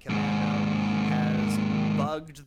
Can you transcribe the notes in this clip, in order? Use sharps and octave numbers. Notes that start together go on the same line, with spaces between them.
D#2 G#2